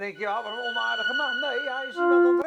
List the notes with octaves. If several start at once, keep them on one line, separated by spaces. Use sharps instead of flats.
F#6
F4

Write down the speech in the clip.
denk je, wat een onaardige man. Nee, hij is iemand aan het